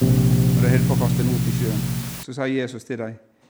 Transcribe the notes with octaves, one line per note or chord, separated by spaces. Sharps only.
A#1 C3